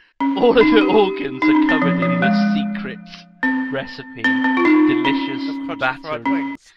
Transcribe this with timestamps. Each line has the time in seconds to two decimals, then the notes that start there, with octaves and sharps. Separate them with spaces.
0.20 C#4
0.61 D#4
0.81 G4
1.42 D#4
1.55 C#4
1.69 C4
1.82 F3
2.02 F3
2.22 G#3
3.43 C4
4.24 C4
4.44 C4
4.57 F4
4.65 D#4
5.05 C#4
6.26 C#4